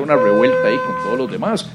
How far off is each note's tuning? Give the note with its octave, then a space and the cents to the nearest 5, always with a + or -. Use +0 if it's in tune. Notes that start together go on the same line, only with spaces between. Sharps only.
C5 -40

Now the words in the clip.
una revuelta ahí con todos los demás.